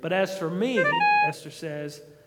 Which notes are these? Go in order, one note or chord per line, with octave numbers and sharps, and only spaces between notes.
C5
D5
A#5
G#5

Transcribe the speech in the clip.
But as for me, Esther says,